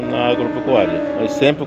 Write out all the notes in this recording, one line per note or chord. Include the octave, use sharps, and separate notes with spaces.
D#4
D#4
D4
D4
E4
D#4
D4
C#4